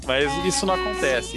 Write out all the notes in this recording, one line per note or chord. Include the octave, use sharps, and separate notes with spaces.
C#4
F#4